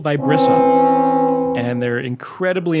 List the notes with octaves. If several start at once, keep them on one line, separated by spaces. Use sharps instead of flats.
E3 C4 C#4 B4